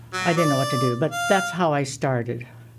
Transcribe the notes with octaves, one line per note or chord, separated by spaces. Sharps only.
F#3
D5
F5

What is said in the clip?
I didn't know what to do, but that's how I started.